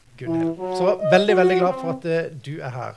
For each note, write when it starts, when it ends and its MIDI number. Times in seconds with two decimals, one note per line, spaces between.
0.25 0.47 52
0.58 0.92 54
0.98 1.20 75
1.27 1.61 66
1.66 1.93 60